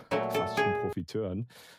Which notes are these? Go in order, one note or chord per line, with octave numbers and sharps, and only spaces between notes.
A#2 F#3 A3
A4
G#4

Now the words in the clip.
fast schon Profiteuren.